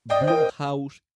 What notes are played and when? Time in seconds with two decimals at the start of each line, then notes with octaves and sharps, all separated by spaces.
0.10 D5 D#5 G5
0.22 C5
0.27 D#5 G5
0.32 A#4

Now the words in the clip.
Blumhouse